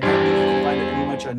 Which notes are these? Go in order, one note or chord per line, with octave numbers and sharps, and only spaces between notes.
E2 G2 E3 G3 D4 C5 D5 G#5